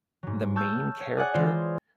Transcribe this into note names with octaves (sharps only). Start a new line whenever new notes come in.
G#2 F#3
A5 C#6 E6 F6 G6
C#5
G#4 D5 F#5 G#5
E3 G#3 F4 C5 D5